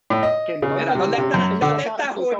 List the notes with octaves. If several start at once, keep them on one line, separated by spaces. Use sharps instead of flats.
A2
D#5
C#3
C3
C3
F#2
D3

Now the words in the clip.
que entonces Pero de ¿dónde momento está, ¿dónde toca- está Julio?